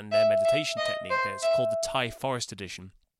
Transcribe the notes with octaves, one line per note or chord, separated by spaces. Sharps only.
E5
E5
D#5
C5
E5